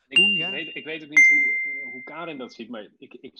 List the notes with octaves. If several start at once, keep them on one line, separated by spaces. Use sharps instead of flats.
F7
C7